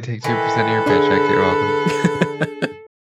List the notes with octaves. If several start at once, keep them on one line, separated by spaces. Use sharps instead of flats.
D#3 E3 E4 A4 B4
D3 D4 E4 G#4